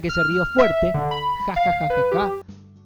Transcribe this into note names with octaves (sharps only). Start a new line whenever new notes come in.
F6
E5
D3
B5
F5
B4
G4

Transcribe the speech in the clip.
que se rió fuerte. Ja, ja, ja, ja, ja.